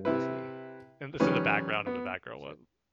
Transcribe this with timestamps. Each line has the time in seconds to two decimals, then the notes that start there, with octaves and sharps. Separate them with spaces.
0.05 C3 E4 B4
1.20 D#3 F3 G3 C#4 B4
1.86 B3